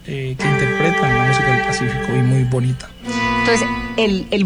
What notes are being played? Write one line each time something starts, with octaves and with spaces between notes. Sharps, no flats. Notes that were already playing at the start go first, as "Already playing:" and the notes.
G3 G4 A4 G#6
A#2 B3 B4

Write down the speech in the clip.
eh, que interpretan la música del Pacífico y muy bonita. Entonces, el, el